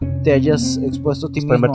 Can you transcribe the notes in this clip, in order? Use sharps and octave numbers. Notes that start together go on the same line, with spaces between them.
F2 C3 C#4
C4
A#3
C4
C#4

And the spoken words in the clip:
te hayas expuesto a ti ver mismo.